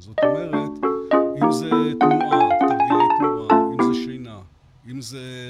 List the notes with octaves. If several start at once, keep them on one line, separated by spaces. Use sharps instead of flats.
D#5
D4 G4 D5
A3 D4 F#4
C#4 F#4 A4
C#4 F4 G#4 D#5
A#3 D#4 G4
B3 E4 A4
B3 D4 F4 G#4 F#5
F#5
G5
D4 F4 A4 G5
G#5
F5
C#4 F4 G#4 F#5
G5
G#5
D4 F4 G#4 A5
A#5
A5
D4 F#4 A4
A3 C#4 F4 A4 A5
B3 E4 G4